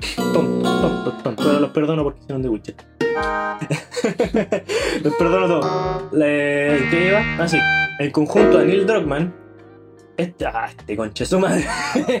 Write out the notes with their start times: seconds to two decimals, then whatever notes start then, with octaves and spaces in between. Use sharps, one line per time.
0.18 B1 A#3 B5
0.64 A2 F4 F#4
1.38 G1 C2 C#4 D5
3.01 A#4
3.15 G#3 D#4 G5
5.11 A#4
5.62 D#2 F#3
6.69 D#2 A#3
7.52 G5
8.37 F#3 A#3 D#4 E4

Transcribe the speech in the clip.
Tonto, tonto, tonto. Pero los perdono porque hicieron de Witcher. los perdono todos. Le- ¿En qué iba? Ah, sí. En conjunto a Neil Druckmann. Este, ah, este conche su madre.